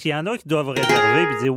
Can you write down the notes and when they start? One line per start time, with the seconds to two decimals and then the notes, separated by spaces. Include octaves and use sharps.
0.76 A#4
0.83 G5
0.89 G#4
0.96 A#5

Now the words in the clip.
qu'il y en a qui doivent réserver et dire